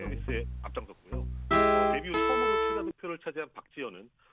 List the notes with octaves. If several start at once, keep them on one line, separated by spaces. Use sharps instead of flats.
G1
B1
B1
G#3 E4 G4 E5
E4 A4